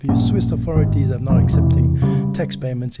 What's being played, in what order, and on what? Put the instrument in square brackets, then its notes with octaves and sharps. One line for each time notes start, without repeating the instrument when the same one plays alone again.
[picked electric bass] A#1 G2 A#3 C#4
G1 G#2 D#3
E1 B1 F2 G#2
E1 E2 C3 E3
C#3 G3